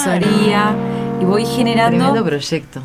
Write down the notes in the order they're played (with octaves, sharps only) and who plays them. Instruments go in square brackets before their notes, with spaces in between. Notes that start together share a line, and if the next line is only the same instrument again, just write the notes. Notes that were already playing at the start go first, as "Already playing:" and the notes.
[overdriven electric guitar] C#2 [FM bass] G3 [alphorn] A#3